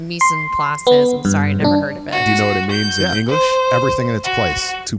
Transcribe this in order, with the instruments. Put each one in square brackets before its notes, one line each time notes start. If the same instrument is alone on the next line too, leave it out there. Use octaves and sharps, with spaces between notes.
[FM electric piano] C6
B3
G2
D4
[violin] F#4
G6
C5
F#4